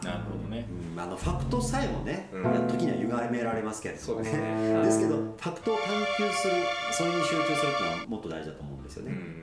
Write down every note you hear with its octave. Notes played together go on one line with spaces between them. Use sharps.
A1 G#3
F1 D2
B2 A3 F4
A2
D5 F5 C#6 D6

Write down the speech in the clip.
なるほどね。うん、あのファクトさえもね、うん。時には歪められますけれどもそうですね。はい。ですけどファクトを探求するそれに集中するっていうのはもっと大事だと思うんですよね、うん。